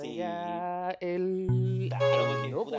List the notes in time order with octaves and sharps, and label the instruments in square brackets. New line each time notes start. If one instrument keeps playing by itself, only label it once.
[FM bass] B2
[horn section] G#4 C#5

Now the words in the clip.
Sí. Ya el, Claro, el porque, no puta.